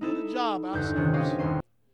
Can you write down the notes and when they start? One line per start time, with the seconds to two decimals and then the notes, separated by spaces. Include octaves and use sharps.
0.01 D#4 E4 A4
0.73 G1 E2 D3 G6
0.96 C3 D#3 C#4 D4
1.14 C4 C#4 G4 D#5 F5
1.39 D#1 E2 C6 D#7